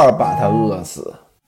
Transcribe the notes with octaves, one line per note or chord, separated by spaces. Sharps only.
D#3 G#5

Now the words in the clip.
把他饿死。